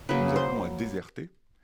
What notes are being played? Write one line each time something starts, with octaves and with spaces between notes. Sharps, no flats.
C#3 F#3 A#3 B4
C5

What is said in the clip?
nous appelons à déserter.